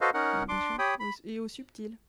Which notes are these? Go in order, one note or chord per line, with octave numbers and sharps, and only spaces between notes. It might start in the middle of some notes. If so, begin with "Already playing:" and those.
F#4 A4 B4 C5 D#5 F5
C#4 D#4 A#4 F#5
D4 C6 D6
G4 C#5 G5 B5 D#6
B5